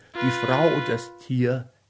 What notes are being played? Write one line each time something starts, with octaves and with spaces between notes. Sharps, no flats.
F4 B4